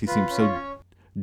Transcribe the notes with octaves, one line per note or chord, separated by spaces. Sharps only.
F4 B4
C#4
C#5
C#4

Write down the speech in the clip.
He seems so